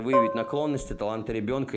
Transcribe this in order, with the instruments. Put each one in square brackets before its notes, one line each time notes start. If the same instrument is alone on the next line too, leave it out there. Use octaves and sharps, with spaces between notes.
[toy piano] C#5 C6